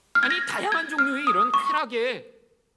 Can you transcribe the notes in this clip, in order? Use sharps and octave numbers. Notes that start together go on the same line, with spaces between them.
F6
G#6
A#6
G#6
F6
D#6
C#6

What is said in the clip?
아니 다양한 종류의 이런 쾌락에